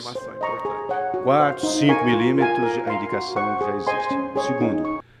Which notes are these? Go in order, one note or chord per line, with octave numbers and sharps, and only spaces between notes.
C5
D#5 A#5 C#6
G#4
C#5 F#5
F#4
C5 F5
D#4
A#4 F5 G#5 C#6
F4
A#4 F5 G#5
A#4
F5 C6
F#4
C5 F#5 C#6
G#4
C5 D#5 G#5 C6
C#4
G#4 C#5
D#4
C#6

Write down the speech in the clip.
informação importante. 4, 5 milímetros, a indicação já existe. Segundo,